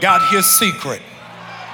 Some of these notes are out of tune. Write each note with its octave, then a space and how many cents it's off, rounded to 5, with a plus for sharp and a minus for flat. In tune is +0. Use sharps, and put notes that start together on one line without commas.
E6 +0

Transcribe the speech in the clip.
got his secret.